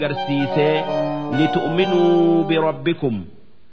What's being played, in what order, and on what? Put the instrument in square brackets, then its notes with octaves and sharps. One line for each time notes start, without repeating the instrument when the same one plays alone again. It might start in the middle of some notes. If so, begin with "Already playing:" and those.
Already playing: [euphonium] F#3
[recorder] G5
[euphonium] F#3 [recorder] F#5
[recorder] D#5
D#5
G5
[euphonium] D3 [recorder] D#5
[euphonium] A#2 [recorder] F#5
[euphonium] G3 [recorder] G5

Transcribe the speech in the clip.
garsiisee litu'minuu birabbikum